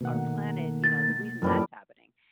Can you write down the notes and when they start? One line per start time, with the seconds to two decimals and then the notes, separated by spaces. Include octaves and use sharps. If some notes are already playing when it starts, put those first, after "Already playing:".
0.01 B2 D#3 A3 A#3 F#5
0.84 A6
1.42 F#2 A2 F3 G3 A#3 B4 D6